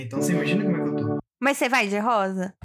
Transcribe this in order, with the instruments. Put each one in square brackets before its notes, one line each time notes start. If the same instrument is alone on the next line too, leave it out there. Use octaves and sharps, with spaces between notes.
[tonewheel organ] D3 A3 D4 F#4